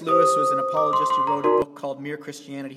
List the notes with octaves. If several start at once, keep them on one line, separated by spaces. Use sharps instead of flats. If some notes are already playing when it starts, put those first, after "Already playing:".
G4 C5 D#6
D6
C6
C6
A#5
D#4 F#4 A#4 D5 C6